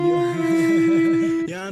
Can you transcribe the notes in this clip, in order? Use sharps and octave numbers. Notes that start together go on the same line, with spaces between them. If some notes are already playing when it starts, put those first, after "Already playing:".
Already playing: F4
E4